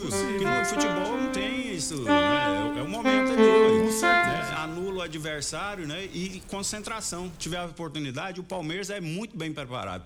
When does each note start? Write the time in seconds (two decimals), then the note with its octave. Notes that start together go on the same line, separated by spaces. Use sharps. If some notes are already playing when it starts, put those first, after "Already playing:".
0.12 G3
0.45 F4
0.76 D4
1.10 C4
2.07 D4
3.05 C4
3.37 A3
4.03 F4